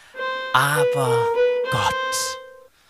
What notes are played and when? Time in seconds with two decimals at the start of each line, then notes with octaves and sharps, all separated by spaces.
0.16 C5
0.75 B4
1.05 A#4
1.35 B4
1.65 C5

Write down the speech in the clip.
aber Gott.